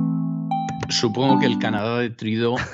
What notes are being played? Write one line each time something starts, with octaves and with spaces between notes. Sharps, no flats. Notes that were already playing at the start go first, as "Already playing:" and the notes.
Already playing: E3 A3 C4
G5
G3 B3 D4 A5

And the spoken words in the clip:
Supongo que el Canadá de Trido